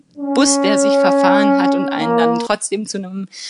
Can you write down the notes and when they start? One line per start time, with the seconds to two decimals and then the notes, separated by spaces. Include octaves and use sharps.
0.18 C#4
1.99 A#3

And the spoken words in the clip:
Bus, der sich verfahren hat und einen dann trotzdem zu einem